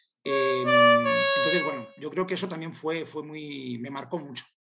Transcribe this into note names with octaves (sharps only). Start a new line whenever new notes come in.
C#5
D5
C#5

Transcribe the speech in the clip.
Eh, entonces, bueno, yo creo que eso también fue, fue muy, me marcó mucho.